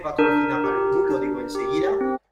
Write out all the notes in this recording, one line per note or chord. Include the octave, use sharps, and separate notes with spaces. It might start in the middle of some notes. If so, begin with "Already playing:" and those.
D4 A#4
G4
D4
G4
C4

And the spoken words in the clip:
patrocina Paleo Bull, lo digo enseguida,